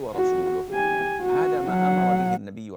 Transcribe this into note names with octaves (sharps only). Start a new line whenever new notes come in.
F#4
G4 G#5
F#4
F#3 F#5